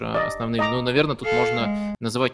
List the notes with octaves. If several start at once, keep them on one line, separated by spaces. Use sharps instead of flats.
D5 D#5
D#5 A#5 D6
A4 F5
G#3